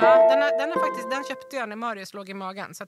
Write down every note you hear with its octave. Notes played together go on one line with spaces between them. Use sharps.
A#4 E5 A5
C5